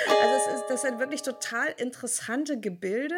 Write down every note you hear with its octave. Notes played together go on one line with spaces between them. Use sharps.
G#4 D5 D#5 G#5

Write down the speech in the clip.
Also es ist, das sind wirklich total interessante Gebilde.